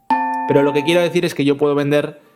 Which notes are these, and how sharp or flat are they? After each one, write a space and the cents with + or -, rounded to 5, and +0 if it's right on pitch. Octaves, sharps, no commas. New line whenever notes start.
C4 +0 A5 +15